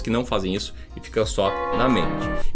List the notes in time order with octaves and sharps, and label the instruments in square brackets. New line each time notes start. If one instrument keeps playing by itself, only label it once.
[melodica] C#4 F4 [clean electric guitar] B4
[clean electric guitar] C3 A#3 A#4
D#3 G3 D#4
[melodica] D5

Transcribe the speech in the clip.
que não fazem isso e ficam só na mente. Eu